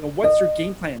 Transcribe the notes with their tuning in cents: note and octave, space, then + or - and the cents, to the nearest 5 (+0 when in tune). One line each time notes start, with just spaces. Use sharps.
D#5 -30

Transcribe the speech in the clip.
know what's your game plan?